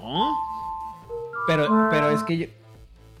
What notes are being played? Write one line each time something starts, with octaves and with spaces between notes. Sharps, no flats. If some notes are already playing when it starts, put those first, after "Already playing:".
A5 C6
A#4
B5 D6 F6
A3 C6